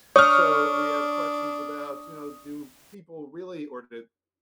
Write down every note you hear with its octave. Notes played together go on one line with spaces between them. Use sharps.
D4 C#5 C#6 D#6 F6